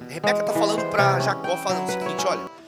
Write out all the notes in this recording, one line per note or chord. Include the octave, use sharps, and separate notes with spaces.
G#3
E3
C5
C3
C#4
G5
F#3
B4
C#5
C#4